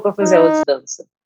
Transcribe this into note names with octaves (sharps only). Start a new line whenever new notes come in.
D#4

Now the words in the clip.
para fazer aula de dança.